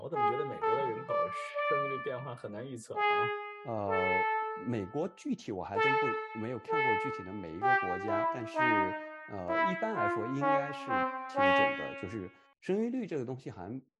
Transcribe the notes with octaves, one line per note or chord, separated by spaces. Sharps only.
G#4
A4
D5
D5
G#4
A4
A4
A4
G4
E4
D#4
E4
F4
C#4
C4
C#4